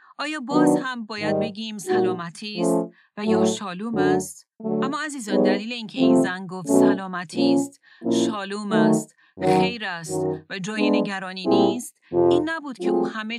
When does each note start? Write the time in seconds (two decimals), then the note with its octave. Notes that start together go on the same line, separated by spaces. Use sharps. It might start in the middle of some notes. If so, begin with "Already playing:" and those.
0.50 D#3 F#3 B3 D4
1.19 G#2 D#3 G3
1.87 A#2 G3 A#3 D#4 F#4
2.55 F3 A3 C#4
3.24 A2 F#3 A3
3.93 F#2 D3 F#3
4.60 D3 F#3 A3
5.29 G3 B3 D#4 G#4 C#5
5.97 C3 F3 A3 C4
6.66 B2 F#3 A3 C#4
7.34 A#2 F3 A#3 C#4
8.02 A#2 F3 A#3 C#4 E4
8.70 D#3 F#3 A3
9.39 F#2 D#3 F#3
10.07 F#2 D#3 F#3
10.75 G#3 B3 D4
11.44 A#2 G3 C4 E4 G#4
12.12 F2 C3 F3
12.81 F#3 A3 C4 F4 G#4